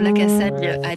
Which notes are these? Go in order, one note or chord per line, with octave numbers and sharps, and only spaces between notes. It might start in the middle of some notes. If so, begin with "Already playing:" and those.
Already playing: G#3
C#3